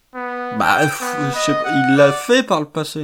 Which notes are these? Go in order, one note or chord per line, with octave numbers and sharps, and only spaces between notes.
B3
G5
B3
D#5
F#5
D5